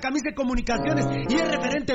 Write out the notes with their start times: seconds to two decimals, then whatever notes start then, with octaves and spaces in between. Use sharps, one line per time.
0.74 C2 C#3
1.26 F3 A#3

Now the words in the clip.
camisa de comunicaciones y es referente